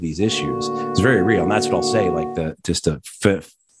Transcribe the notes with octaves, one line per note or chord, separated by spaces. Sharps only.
A2 D3 A#3 F#4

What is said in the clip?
these issues is very real, and that's what I'll say. Like the just to f-